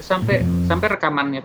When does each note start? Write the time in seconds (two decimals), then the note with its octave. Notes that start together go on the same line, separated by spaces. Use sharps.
0.22 A2
0.31 B2
0.40 F2